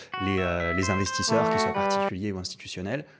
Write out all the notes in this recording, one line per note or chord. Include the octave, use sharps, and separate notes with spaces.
F#4
E5
E5
C5
C5
E3 A3
F#4
G3 B4